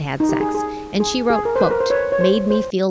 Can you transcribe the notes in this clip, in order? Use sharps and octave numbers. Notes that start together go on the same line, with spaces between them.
D#4
G4
G#4
G#4
G#4
G#4
A#4
C5
B4
A#4
C5
B4 C#5
C#5
C5
C5